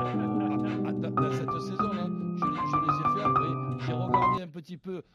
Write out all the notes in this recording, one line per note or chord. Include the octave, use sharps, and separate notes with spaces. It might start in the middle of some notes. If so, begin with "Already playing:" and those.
Already playing: B2 B3 D6
G#2
G#2
B2
G3
B2
C3 D#6
C3
D6
G3
G#3 D#6
F3
F3
B3 D6
D3 C6
D6
D3 D#6
B3 D6
C3 D6
D#6
C3
B2
B2
B2
B5
C6